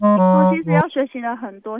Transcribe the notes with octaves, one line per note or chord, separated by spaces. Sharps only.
G#3
F#3
E3